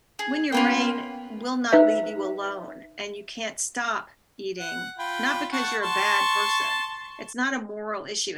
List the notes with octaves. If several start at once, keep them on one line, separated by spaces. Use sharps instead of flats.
G#4
A#3 B3 C#4 F4 B4 G5
D#4 B4 E5
F#5
F4 G5 B5
F#5 A5 C#6
A5 C6 C#6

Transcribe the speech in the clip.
when your brain will not leave you alone and you can't stop eating, not because you're a bad person. It's not a moral issue.